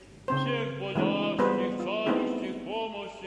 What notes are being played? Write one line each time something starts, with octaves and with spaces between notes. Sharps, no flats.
C#3 C4 C5
E3 G#3 A3 C4 D4
G3 B3 F4 G#4 B4 C5
F4
A3 B3 C4 D#4 E4 G#4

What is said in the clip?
всех болящих, чающих помощи